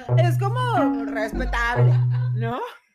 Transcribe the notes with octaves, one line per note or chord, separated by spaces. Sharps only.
B2
C#4
G1
B2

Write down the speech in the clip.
es como respetable, ¿no?